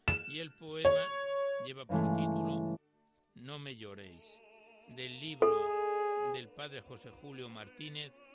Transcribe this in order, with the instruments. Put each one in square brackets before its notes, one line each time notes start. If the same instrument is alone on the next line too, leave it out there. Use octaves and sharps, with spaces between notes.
[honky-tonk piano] E7
C#5
[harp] G2 C#3 E3 G#3 A3
[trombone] G#4 [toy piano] A4